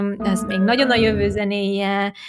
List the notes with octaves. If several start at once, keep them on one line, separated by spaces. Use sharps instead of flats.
B1 A3 A#3 D#6
C#5 G#6
A#3 B3 B4 D#5 E6 F#6
A1 E2 G2 C#3 G3